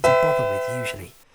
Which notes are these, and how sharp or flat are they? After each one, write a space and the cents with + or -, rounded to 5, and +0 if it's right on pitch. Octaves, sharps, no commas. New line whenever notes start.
B4 +45 E5 +0 G5 +0